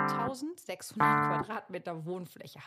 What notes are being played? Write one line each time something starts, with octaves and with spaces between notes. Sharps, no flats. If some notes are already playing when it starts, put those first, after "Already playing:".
Already playing: D3 G3 C4
D3 A3 D4